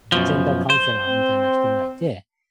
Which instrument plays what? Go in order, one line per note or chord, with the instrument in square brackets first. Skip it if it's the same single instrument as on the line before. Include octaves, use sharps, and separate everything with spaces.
[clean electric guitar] F#2 B2 F3
C5
[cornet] C4